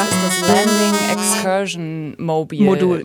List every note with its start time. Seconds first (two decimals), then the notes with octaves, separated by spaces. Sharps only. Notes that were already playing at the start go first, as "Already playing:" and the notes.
Already playing: E4
0.11 F#3
0.30 F#4
0.42 E4
0.48 G#3
0.54 F#4
0.66 E4
0.92 D#4
1.16 F#3
1.31 A3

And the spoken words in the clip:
das ist das Landing Excursion Mobile Modul.